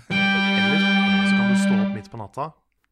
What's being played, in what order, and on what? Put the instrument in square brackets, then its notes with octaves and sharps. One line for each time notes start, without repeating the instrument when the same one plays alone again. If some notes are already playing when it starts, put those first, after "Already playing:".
[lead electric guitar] G3 [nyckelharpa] G5